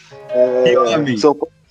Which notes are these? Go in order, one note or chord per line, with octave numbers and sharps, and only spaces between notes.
C#3 G#3 C#4
D#4 D#5
C#4 C#5
A#3 A#4
A#2 G3 B3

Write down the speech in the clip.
É, E, homem, São,